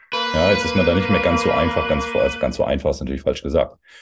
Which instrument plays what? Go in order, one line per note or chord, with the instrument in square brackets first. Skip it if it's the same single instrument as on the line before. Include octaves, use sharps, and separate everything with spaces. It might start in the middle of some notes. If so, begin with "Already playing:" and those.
[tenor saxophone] A#3 [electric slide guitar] B4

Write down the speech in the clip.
Ja, jetzt ist man da nicht mehr ganz so einfach, ganz vor, also ganz so einfach ist natürlich falsch gesagt.